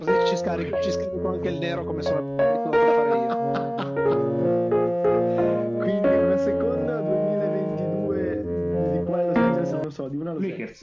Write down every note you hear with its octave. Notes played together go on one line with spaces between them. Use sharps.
F3 A#4
F2
F2 C#5
F2
C#3
F2
C#3 C#5
A#3 C#5
A#3 A#4
A#3
C#3
C#3
A#4
A#2 G#4
F3
F3 G#4
A#2 G#4
G#3 F4
G#3
F2 C#4
F2
D#3
G#3
D#3
G#2
F2
F2
F3
F3
C#3 A#3
D#4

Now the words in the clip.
Così ci scarico, ci scarico anche il nero come sono abituato a fare io. Quindi una seconda 2022 di quale Los Angeles non lo so, di una Los Lakers.